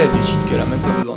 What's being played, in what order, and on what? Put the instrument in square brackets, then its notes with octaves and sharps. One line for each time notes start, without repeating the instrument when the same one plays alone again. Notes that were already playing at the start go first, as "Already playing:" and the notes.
Already playing: [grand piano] F#3 G3
[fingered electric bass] A1 G#2 D#3 [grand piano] F#3
[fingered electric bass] A1 G2 D#3
[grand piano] F#3
G3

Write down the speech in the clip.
elle décide qu'elle n'a même pas besoin